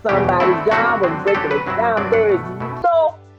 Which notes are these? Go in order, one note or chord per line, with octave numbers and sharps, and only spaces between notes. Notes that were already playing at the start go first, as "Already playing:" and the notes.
E2 B2 F#3 G4
D3 A3 C4 E4
D3 A3 C4 E4 F#4
D3 F#3 C4
A4
D3 F#3 C4 G4
B4
G2 F#3 C4 E4
G2 F#3 C4 E4 D5
F#5
B2 A3 E4
B2 A3 E4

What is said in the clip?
somebody. John was breaking it down. There is no